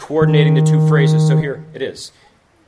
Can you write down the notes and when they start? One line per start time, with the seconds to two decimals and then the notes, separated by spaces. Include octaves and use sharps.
0.21 D#3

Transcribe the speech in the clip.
coordinating the two phrases. So here it is.